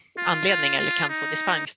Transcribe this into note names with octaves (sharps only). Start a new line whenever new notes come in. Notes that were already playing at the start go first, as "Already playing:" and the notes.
F4
F4
F4
D#4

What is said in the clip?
anledning eller kan få dispens.